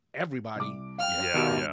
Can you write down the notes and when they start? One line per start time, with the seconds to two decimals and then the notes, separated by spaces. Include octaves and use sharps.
0.56 C2 D6
0.98 F5 G5 F6
1.34 B2 D#3 G4 E7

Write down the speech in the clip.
everybody. Yeah, Yeah. yeah.